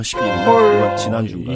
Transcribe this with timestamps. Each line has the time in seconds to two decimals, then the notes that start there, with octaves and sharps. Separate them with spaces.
0.15 F4 C5